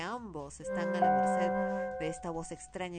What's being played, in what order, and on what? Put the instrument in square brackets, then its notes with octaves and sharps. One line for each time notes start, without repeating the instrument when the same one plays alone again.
[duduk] G3 [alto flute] C5
[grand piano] F#5